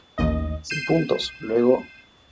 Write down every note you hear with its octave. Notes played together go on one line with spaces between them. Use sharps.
A1 D#2 D#5
G6 C7 D#7 E7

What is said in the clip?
puntos. Luego